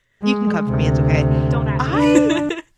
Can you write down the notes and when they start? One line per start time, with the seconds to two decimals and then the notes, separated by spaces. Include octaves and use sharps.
0.22 G#3
0.68 D2 C3
1.92 D4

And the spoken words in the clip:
You can come for me, it's okay. Don't at me. I-